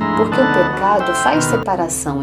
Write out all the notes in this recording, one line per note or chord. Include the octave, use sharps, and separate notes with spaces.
G#2 E4 A#5 C6
D3 B3 D#4 A4 F#5 A5
F#4
C5 E5 G5
B2 D#3 F6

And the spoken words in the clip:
porque o pecado faz separação